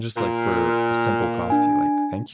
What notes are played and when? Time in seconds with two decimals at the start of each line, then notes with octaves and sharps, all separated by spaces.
0.15 A#2
1.50 D4 G#5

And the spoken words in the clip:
just like for a simple coffee, like thank